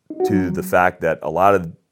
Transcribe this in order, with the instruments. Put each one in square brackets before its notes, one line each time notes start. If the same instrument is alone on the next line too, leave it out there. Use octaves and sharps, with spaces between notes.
[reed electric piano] D#4
F#4
F#3